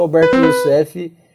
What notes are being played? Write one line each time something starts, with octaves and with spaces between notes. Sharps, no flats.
B4
C4
B4